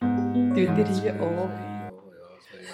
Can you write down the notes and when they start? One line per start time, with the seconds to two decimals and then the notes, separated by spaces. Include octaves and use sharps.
0.01 G#2 B3
0.18 G4
0.35 B3
0.51 C#5
0.67 G#2 E3